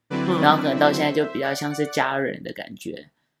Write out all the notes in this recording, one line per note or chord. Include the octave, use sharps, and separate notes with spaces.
D3 F#3 C4 E4 B4 D5
C5 E5
D5 F#5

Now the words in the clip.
嗯，然后可能到现在就比较像是家人的感觉。